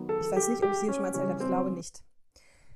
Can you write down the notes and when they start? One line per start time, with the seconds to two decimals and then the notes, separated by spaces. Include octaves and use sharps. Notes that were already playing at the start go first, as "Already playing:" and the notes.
Already playing: D#3 F#3 B3
0.09 A4
0.36 G4
0.62 G4
0.88 C#4
1.14 C#3 E3 G3 C#4
1.40 C4